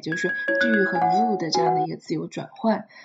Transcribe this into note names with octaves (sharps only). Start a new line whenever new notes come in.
G#6
G#6
E4 C#5 G#6
F#6
G#6
G#5
F#5
F#4 B4 G#5
F#5